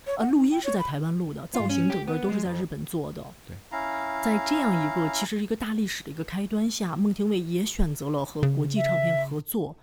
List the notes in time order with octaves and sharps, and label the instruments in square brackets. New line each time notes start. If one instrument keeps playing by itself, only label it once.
[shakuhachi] C#5
F#5
D#4
G5
C#5
B5
[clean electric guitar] F4
C#4
G4
B3
G#3
F2
[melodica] C#4 E4 F5 A#5
[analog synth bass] C#3
[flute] E5